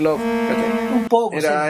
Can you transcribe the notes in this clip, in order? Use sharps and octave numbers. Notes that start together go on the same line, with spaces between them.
A3 A#3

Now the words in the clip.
Love, ¿cachai? un poco, Era, sí.